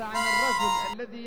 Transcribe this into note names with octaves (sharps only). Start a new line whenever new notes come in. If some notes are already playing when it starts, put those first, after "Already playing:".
F5 B5 C6
A#5